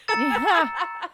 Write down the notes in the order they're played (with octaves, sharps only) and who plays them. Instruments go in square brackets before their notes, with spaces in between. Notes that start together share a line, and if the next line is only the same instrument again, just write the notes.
[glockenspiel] A#5 E6 A6 C#7 E7